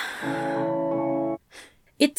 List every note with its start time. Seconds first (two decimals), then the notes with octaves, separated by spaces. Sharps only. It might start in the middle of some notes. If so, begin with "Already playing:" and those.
0.21 C#3 E3 A3
0.55 C#3 E3 A3 B5
0.91 C#3 E3 A3 C#5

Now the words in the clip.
Ah, It